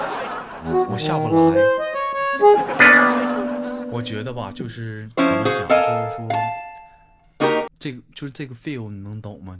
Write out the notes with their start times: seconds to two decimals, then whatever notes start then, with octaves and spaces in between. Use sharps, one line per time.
0.59 E2
0.73 F#4
0.84 G2
0.98 D#3
1.27 E3
1.55 C5
1.80 D#5
1.94 C#5
2.13 C#5
2.42 G#4
2.79 A#3 B3 D4 B4
5.17 F3 C#4 E4 C5
5.45 F#4 G#4 C5 F5
5.69 A4 A#4 D#5 F5 G#5 A5
6.30 F5 A5
7.40 A#3 D#4 F#4 G4 A4 A#4